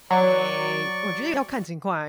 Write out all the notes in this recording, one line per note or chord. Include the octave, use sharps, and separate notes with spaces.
F#3 D5 C#6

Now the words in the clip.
嘿，我觉得要看情况啊。